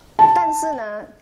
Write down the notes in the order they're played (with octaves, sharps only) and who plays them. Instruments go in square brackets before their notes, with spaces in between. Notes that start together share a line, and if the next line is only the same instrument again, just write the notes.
[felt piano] A5